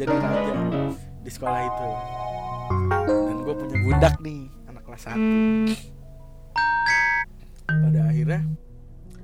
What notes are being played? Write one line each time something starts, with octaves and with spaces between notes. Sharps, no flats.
C#3 D4 D#4 A#4
G#3
D4 B4 D5 D#5
A#2 F3 A#3 C#4
C#3 C#4 E4
D#5 F#5 G#5 C6
F#2 F#4 C6 C#6
G#4 F5 G5 A#5 C#6 F6
D#4 C5
G2 C7
D2 D3 C#4 C#5 F#5 A5
A3
A#5 G6
G#6 B6 C#7
D#3